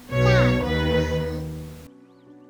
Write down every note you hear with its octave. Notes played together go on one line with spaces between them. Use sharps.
B1 B2 C#5
D#2 D#3 B4